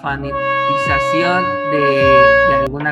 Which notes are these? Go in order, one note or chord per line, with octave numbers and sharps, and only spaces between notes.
C#5
C#5